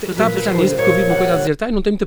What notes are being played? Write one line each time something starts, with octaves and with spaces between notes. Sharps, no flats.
A#2 B4
G3 C5
A#2 C#5
G3 F#5